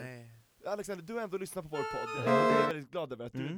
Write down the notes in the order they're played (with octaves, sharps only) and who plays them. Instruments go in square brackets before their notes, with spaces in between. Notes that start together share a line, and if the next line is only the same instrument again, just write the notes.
[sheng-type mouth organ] A4 F6
D#6
[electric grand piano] A#3 G#4 F5 [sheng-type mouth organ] C5 E5
[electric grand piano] D3 A4 A#4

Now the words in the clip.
Nej. Alexander, du har ändå lyssnat på vår podd, eh, Aha. och det är jag väldigt glad över, att du, Mm.